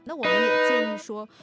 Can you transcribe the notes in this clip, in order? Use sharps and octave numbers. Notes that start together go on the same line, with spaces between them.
D#4 B4